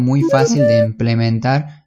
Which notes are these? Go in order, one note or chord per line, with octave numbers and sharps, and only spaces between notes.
E4
C#5
A#4
A#3
D5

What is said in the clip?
muy fácil de implementar